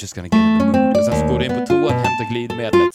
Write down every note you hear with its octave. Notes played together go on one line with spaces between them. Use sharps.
A3
C#4
C4
D5
D#2
B3
F4
B2
A5
A4
F4